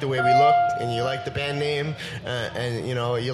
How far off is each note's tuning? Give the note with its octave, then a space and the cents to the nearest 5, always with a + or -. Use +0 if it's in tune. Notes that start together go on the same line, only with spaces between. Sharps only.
F5 +5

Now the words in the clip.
the way we look and you like the band name uh, and you know you